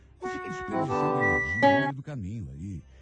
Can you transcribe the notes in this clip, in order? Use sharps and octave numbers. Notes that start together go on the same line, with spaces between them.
F#4
G#2 C4 E4
D3 B3 G4 A5
B6
C3 C#4